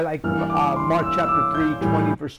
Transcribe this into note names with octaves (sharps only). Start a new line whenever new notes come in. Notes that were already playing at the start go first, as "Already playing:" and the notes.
G2 E3 A#3 F6
D6
C6
E6
E6
D6
G6
A2 E3 G3